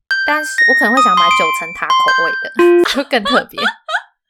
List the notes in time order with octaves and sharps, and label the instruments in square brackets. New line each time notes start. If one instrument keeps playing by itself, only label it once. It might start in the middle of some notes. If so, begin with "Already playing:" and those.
[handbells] G6
A#6
D#6
C6
D7
C6
G6
F4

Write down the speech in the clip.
但是我可能会想买九层塔口味的，就更特别。